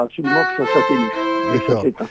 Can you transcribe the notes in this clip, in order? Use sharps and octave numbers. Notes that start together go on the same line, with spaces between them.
F#4
A4 C5
E4 C5